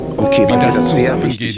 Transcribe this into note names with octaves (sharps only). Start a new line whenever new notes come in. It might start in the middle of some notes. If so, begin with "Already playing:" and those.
Already playing: E2 C3 D#3 F#3
C#4
E2 C#3 F#3 A#3 B3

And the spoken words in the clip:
Okay, weil Wie das, das sehr wichtig ist.